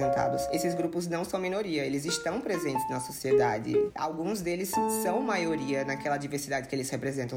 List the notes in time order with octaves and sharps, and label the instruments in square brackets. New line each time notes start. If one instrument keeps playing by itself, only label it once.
[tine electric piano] C#5 F5
[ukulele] A#4
F4
A5
G#4
G#4
[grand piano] A3 A5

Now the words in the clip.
representados. Esses grupos não são minoria, eles estão presentes na sociedade. Alguns deles são maioria naquela diversidade que eles representam.